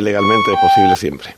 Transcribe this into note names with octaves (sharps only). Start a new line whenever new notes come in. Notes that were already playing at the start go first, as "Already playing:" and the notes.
C#6
G5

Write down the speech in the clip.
legalmente es posible siempre.